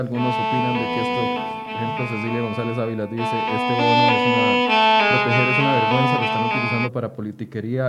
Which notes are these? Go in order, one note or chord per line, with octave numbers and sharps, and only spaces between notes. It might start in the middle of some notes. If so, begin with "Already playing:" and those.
A3
B3
A3
A3
G#3
A3
A3
B3
D4
B3
A3
G#3
G#3
A3
B3
A3
G#3